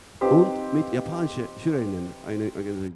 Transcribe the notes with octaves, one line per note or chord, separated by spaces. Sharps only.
C4 D#4 F4 G4 B4 C5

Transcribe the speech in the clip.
und mit japanischen Schülerinnen